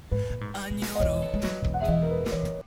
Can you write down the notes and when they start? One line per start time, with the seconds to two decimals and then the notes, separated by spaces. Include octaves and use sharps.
0.11 G#2 B4
0.30 A#2
0.41 G#2
0.71 B2
0.95 D#5
1.00 E3 C#5
1.34 G#3
1.44 F#3
1.74 F#5
1.81 E5
1.88 E3 D#5
2.03 A#4
2.10 B4
2.32 E3 C#5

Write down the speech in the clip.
Añoro